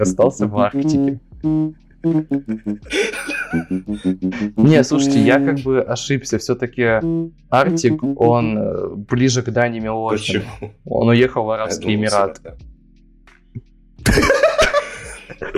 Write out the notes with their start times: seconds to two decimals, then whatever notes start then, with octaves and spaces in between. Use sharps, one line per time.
0.04 F#2
0.22 F#2
0.39 G#2
0.56 B2
0.74 C#3
0.84 D#3
0.93 C#3
1.44 D#3
2.04 E3
2.13 D#3
2.31 C#3
2.48 A2
2.66 G#2
3.53 E2
3.70 F#2
3.88 G#2
4.05 F#2
4.23 F#2
4.40 G#2
4.57 A2
4.75 B2
4.92 C#3
7.02 E3
7.64 F#3
7.71 E3
7.89 D#3
8.02 B2
8.06 C#3
8.24 D#3
8.41 D#3